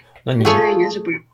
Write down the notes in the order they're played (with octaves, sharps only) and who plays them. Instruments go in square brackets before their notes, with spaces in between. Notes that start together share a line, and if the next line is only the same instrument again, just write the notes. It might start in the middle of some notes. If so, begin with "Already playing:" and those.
[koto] A3 G#4 C#5 [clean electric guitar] F4 A4